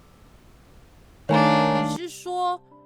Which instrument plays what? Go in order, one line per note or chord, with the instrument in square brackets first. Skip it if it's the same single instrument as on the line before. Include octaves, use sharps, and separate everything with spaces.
[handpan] D#3 A3 [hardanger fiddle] D4 F5 [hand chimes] C#5 G#5 A#5